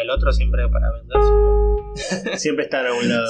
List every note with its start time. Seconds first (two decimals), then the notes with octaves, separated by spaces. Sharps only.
0.16 A1
1.15 G#1 G#4